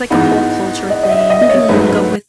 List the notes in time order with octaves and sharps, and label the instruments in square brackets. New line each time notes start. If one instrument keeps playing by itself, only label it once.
[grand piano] G#2 E3 B3 D#4 F#4
[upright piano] D#5
D#5
E5
D#5
D#5
C#5
[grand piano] G#2 F#3 A3 [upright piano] B4
[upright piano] B4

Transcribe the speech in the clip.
like a whole culture thing. People Mhm. go with